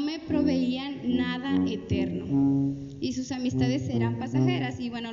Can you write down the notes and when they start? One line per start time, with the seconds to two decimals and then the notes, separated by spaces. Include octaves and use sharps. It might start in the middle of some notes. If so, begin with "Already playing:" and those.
0.29 F2
1.09 F2
1.49 F#2
1.90 F2
2.30 C#3
3.53 C3
3.94 A#2
4.33 C3